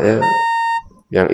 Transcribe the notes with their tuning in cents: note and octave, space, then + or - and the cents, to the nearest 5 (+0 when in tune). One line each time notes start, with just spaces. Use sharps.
A#5 -20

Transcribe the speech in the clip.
ya. Yang